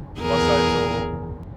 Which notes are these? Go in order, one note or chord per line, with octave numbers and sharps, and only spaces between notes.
E2 G#4 A#4